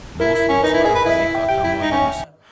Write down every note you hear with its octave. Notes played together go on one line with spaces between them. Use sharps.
E4 A#4
E4
C#4
D#4 B4
E4
G#4 D#5
B4
E4 E5
E5
G5
G4 G5
E4
D#4
C#4